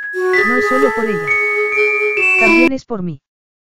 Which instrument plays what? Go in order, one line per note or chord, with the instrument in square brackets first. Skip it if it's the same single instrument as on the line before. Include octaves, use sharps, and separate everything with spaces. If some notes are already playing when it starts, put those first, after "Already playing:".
Already playing: [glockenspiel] G#6
[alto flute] F#4
[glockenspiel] B6
[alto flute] G#4 [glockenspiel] A6
[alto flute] G#4
A4
G#4
[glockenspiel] C#7
D7
[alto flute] F#4 [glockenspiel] E7
[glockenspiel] D7
[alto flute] E4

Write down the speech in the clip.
No es solo por ella. También es por mí.